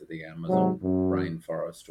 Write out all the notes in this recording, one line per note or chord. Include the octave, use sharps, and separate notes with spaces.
G#2 C3 F#3
F#2